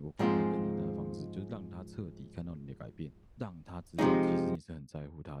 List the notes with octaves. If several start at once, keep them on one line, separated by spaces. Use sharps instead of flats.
G#2 F3 G#3 C4 F4
C3 F3 G#3 D#4